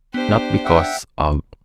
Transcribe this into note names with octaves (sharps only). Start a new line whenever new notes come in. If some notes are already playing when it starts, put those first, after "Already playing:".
B3 D4 G4 C5
E5 F#5 G5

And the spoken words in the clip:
not because of